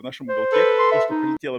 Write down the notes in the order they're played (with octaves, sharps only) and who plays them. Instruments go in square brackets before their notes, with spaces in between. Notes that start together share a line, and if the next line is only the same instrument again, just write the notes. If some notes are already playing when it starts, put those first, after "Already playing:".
[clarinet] C5
[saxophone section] A4 B4
[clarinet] C6
E5
D#4